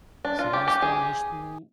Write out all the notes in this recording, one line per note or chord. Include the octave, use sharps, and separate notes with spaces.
D4
F4
G4
G4
G#4